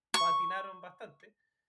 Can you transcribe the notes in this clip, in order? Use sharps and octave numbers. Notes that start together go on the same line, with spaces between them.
C#6